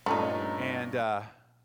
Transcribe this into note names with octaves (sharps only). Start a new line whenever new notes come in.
G2 A#2 A3 C#4 D#4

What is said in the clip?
And uh,